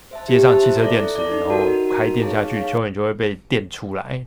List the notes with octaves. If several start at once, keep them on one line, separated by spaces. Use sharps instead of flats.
C5 E5 A5
G4
C5 E5 A5
E4
A4 D5
E4
A4 D5
D#4
F#4 A#4
D#4
F#4 A#4
D#4
G#4 C#5 F5 A5
D#4
G#4 C#5 F5 A5